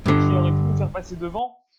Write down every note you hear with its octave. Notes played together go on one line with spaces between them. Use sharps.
G2 D3